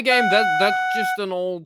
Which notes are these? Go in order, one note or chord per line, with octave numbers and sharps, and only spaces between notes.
F#5